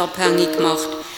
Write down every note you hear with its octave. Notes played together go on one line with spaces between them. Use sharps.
D#4 A#4
A#4